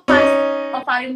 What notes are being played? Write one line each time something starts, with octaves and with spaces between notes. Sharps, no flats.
C#4 D#4